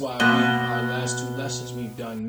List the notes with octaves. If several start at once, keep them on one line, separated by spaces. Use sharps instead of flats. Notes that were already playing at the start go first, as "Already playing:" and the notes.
B2 A#3 F#6 G7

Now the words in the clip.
why we've our last two lessons we've done